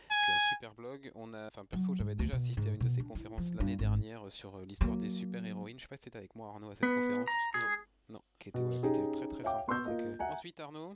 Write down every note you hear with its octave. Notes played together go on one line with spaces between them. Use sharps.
G#5
F#3
G#2
D2
B2
G#2
B2
D4
E4
F3
G2
G#1
F#3 A#3
B3
A#5
G#4
B2
C#4 D#4 G4 G#4
C#5 E5 F5 G5 D6
B3 C6 C#6 E6 G6
A#3 F4 D#5
E5 F#5 G#5 A#5